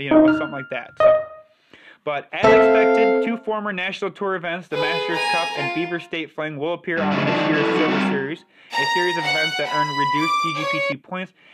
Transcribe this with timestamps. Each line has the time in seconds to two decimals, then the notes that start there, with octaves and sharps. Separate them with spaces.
0.11 D#4
0.28 F6
1.00 D#5
2.44 C4 A4 E5 F5
4.72 G#4 B4
5.11 G#5 A#5
5.57 F4
6.97 G2
7.12 F2 A2 C#3 F#3 G#3 E4
7.27 D#3 F3 G#3 D4
7.54 F#3 E4 A4 B4
7.74 D#4 F#4
7.88 G3 C4 F#4 F5 G5 A#5
8.73 A#5
9.23 F#5
9.67 B5
10.17 D6
10.56 C#5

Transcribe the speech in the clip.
You know, something like that. So. But as expected, two former National Tour events, the Masters Cup and Beaver State Fling, will appear on this year's Silver Series, a series of events that earn reduced DGPT points.